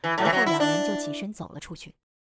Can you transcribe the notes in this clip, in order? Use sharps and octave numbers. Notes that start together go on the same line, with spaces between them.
E3
A2
E3
F#3
E4
D4